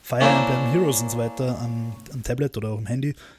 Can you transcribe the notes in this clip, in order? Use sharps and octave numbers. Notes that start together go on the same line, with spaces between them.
A#3 C#4 D4 E4 A#4 C5